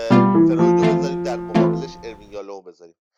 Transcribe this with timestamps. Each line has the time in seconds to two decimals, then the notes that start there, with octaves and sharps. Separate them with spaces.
0.10 B2 G3 B3 F4
0.35 E3
0.59 F3
0.82 E3 A3 C4 F4
1.54 E3 A3 C4 F4